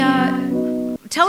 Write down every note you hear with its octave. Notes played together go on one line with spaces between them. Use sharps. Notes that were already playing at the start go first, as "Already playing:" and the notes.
Already playing: C#3 F#3 B3
C#3 F#3 B3
B3 D#4 F#4 D#5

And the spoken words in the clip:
uh, tell